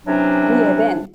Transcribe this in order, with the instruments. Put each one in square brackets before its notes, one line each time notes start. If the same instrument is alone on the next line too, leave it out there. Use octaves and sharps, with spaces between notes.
[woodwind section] C3 E3 F#3 C#4 D4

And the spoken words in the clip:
hoe jij bent.